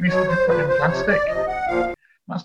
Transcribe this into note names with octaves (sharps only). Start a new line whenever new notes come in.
B2 F#3 C#5
C5
A#2 F3 B4
C5
C3 F3 C#5
D5
C3 F3 D#5
F#5
A#2 F3 F5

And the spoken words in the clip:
needs to be put in plastic that's